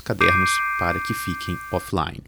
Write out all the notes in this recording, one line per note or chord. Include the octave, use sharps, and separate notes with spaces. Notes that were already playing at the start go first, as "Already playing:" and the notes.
D6 G6 C7 D7 D#7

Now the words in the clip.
cadernos para que fiquem offline.